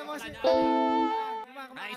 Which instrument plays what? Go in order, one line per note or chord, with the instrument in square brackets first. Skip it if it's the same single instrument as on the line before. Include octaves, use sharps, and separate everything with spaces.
[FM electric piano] C4 E4 [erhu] A4